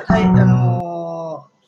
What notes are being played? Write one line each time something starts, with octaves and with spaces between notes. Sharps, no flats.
F#3
B2